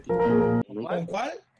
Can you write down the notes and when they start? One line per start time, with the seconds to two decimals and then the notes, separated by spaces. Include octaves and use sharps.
0.09 F3 A#4
0.19 A#4
0.25 A#2 G#4
0.40 A#2 A#4